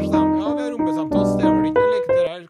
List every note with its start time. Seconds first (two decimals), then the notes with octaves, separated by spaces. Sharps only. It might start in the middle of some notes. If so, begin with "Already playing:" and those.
Already playing: F2 D#3 G3
0.13 D#4
0.46 D4
0.79 D#4
1.10 B1 B2 G3 D4
1.43 D#4
1.76 B4
2.09 C5